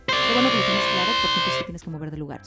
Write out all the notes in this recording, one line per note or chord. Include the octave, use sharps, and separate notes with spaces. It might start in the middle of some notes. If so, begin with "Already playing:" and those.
C5 D5